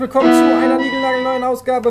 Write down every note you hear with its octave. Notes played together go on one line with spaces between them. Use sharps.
B3 E4
B5